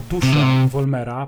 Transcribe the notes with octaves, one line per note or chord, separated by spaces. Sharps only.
C3
D3
C3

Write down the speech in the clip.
duszę Wolmera